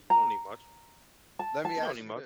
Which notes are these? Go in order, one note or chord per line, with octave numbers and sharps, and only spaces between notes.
A#5
A5
A5